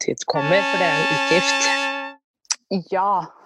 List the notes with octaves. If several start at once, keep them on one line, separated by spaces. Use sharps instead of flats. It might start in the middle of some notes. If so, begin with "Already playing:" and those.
C#4 A5